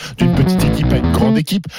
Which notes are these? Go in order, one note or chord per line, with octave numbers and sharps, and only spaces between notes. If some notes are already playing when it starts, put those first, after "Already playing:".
F3
F1
F#3
A1
B1
E2
A3